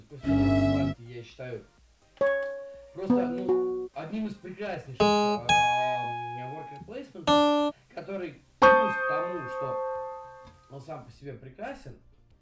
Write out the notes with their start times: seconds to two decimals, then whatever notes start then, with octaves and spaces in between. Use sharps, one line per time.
0.25 G1 C#4 E5
2.21 C#5
3.10 B3
3.49 F#4
5.00 G#3
5.49 G#5
7.28 D4
8.62 C5 A5 C#6 D#6 G6